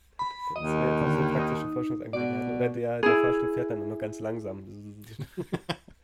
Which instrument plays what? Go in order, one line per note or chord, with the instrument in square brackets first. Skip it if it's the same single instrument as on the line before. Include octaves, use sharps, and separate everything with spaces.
[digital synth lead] B5
[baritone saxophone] D#2 [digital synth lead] D#5
[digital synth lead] D3
D#4
[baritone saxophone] B2 [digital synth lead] D5
[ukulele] E4 G#4